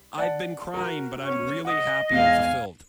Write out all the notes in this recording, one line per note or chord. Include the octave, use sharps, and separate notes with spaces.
D5 F#5 A5
F#4 A#4
C#4
D#5 F#5 D#6
E2 G#2 F5 G#5